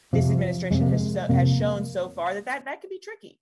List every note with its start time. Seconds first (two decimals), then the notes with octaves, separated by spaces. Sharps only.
0.13 F2 C3 F3
0.70 F2 C3 G#3
0.81 A#3
0.92 G#3
1.29 F2 C3 A#3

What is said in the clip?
This administration has so, has shown so far that, that that can be tricky.